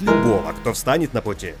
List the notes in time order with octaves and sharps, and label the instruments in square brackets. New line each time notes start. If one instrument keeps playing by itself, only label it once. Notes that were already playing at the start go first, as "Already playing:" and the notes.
[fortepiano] E3 G#3 A#4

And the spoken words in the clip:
любого, кто встанет на пути.